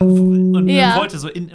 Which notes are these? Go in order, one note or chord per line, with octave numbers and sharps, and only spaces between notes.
F#3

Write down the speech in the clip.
wo, und Ja. wollte so in,